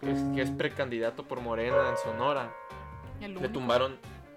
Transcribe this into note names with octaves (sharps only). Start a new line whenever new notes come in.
C#3
A#4 C5 C#5 D#5 C#6 F#6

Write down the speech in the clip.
Es, que es precandidato por Morena en Sonora. El Le tumbaron.